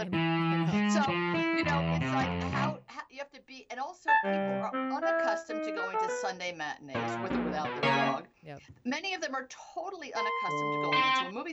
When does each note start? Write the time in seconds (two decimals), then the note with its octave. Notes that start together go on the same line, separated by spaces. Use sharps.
0.13 E3
0.72 G#3
1.08 F3
1.34 E4
1.64 E2
2.00 C3
2.21 F2
2.52 C2
4.08 A5
4.24 G3
4.73 C4
5.02 E4
5.49 D#4
5.76 A#4
5.93 A4
6.08 B4
6.95 A#2
7.30 B1
7.65 B2
7.83 C#3 A#3 C#5 G#5 B6
10.16 A#4 C6
10.49 D3
10.93 C4 C5